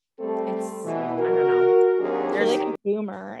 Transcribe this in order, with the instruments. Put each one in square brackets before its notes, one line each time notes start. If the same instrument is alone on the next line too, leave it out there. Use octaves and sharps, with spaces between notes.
[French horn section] G3 A3 C4 A4
B2 E3
F#4 A#4
D#2 F#3 C4 D4 G4 G#4
D#3 G4